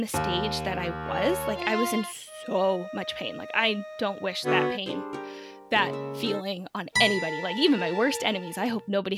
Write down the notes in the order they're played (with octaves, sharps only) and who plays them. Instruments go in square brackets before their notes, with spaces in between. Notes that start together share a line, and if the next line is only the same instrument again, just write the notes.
[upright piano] D#2
[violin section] C#5
F4 F5 C6
[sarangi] D#5
[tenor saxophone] D3 [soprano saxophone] B3 [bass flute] F#4 [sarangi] C#5
[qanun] G3 D4 G#4 C5
G4 A#4
C#3 G#3 A#3
E5
D#4 A4 C5
[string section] A#4 A5 [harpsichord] B5